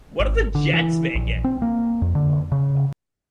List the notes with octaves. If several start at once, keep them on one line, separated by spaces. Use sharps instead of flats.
G#1
D3
E3
A#1
C4
A#3
F2
D3
C#3